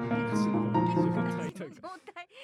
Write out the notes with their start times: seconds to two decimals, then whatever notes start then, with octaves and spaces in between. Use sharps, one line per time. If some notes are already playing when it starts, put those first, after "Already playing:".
Already playing: A#2 A#3
0.11 A#3
0.32 G#3
0.54 A#2
0.74 F3 A#5
0.96 F3
1.17 A#3